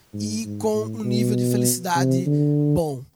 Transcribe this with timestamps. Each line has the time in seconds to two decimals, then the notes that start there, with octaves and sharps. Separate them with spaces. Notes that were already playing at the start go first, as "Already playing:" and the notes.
0.14 G#2
0.44 G#2
0.74 A2
1.05 B2
1.96 C3
2.27 D3